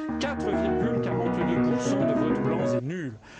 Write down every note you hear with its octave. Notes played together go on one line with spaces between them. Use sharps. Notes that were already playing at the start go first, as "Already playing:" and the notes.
Already playing: D#4
D#2
D#2
D#3
F#4
D#2 E4
D#3 F#4
B2 A#3
B2
B1 A#3
B1 B3
B1
B2
B2 B3
B2 C#4
B2 E4
C#2 D#4
C#2 B3
B2 G#4
B2 C#5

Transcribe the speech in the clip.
4,42% de votes blancs et nuls.